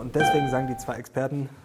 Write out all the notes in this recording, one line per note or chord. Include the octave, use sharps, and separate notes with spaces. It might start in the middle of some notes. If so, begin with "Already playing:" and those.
G5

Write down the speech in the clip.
Und deswegen sagen die zwei Experten,